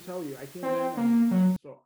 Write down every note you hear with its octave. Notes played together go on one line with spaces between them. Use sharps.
C4
A#3
F#3